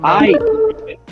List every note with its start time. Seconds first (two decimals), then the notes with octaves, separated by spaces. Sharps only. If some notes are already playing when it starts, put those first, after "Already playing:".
0.20 D4
0.27 A#4
0.34 D5
0.41 A#4
0.47 A4